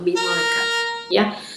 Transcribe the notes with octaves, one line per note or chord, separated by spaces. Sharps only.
A#4